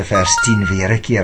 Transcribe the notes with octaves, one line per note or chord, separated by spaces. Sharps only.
D#6
A#5
F6